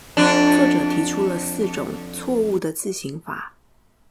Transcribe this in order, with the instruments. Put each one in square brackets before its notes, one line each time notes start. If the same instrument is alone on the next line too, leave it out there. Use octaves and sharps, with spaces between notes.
[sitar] F2 D4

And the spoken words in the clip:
作者提出了四种错误的自省法。